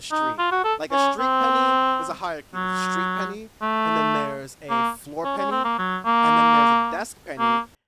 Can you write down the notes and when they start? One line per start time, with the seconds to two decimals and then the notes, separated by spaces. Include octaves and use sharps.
0.11 D#4
0.38 F4
0.51 F#4
0.64 A4
0.92 C#4
1.19 C4
2.54 F#3
3.62 A3
4.70 A#3
5.24 C#4
5.37 C#4
5.51 C4
5.64 A#3
5.78 F#3
6.05 A#3
7.39 A#3